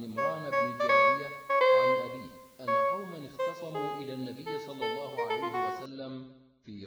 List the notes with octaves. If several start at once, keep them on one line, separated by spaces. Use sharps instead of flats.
C#5
C#5
D5
C#5
C#5
C5
C#5
C5
G#4
A4
A4
A#4
A4
F4
F#4